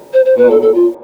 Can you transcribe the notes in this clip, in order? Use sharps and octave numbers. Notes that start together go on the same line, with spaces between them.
C5
C5
B4
A4
A4
F4